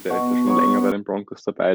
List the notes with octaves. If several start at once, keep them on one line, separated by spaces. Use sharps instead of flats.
B2 F#4
F#3 B3 C#5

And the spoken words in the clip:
Der ist ja schon länger bei den Broncos dabei.